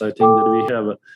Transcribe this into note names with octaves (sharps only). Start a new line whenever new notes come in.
A4 G5 D6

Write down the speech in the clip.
I think that we have